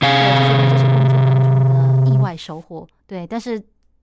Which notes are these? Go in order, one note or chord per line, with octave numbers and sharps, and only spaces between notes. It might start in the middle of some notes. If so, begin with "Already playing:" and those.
C3 G#4 F5 G#5